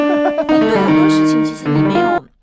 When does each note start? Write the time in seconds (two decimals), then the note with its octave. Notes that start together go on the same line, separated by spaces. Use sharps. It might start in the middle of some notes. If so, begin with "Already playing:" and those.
Already playing: D4
0.49 D#4
0.61 A3
0.75 G3
0.88 D#3
1.66 D3
1.75 D#3
1.85 G3
1.95 F4